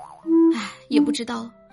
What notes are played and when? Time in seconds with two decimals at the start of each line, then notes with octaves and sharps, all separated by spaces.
0.26 E4
0.92 D4